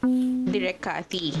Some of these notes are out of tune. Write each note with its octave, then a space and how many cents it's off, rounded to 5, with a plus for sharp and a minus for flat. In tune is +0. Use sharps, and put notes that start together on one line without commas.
B3 +45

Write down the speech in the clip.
direct Cathy.